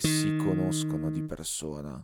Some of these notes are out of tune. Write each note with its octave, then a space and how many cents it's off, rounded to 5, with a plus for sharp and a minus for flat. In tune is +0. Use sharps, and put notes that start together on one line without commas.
D#3 -5